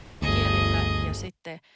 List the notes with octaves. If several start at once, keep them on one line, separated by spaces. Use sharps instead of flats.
G1 D2 G#4 D#5